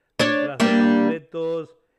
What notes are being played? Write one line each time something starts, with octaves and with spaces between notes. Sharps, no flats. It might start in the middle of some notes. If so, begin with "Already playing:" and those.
D4 C#5 D5
G3 A#3 D4